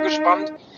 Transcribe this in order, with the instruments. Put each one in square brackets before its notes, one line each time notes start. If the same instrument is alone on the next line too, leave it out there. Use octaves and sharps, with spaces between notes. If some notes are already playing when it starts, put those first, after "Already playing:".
Already playing: [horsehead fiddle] D#4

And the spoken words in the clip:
gespannt,